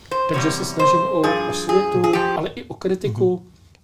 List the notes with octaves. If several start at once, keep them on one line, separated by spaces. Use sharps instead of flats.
C5
E2 C3 G3 C#5
C5
G2 F3 G#4
G#4
G#4
F3 G4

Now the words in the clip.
Takže se snažím o osvětu, ale i o kritiku, mm-hmm.